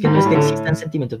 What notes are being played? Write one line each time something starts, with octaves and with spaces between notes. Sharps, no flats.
G#2
G3
A2
D3
A2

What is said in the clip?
que no es que existan sentimientos